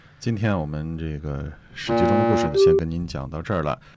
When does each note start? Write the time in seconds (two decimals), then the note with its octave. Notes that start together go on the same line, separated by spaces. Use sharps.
1.88 A#2
2.55 G4